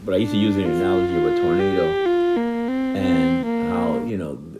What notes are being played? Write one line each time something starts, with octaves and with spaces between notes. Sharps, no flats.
D4
F4
F4
G4
F4
A#3
C4
C4
A#3